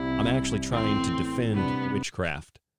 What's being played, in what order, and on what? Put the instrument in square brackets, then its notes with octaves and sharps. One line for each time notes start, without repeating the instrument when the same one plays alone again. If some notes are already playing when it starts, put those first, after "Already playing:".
Already playing: [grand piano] C2 C3 G3 [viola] E4
[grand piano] A1 A2 E3 [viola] C4
[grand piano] C3 G3 D4 [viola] B3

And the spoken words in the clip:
I'm actually trying to defend witchcraft